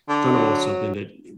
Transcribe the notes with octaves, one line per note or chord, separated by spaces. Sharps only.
D3
F#3